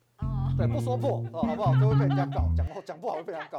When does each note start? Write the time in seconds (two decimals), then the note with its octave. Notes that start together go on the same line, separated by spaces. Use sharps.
0.22 F1
0.60 A#2
1.43 A#3
1.66 C3
1.91 C#3
2.38 E2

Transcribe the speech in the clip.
哦， 对，不说破哦，好不好？就会被人家告，讲讲不好 会被人家告。